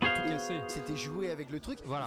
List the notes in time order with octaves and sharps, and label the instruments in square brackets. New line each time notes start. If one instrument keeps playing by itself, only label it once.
[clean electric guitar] B3 F#4 G#4 C5 F5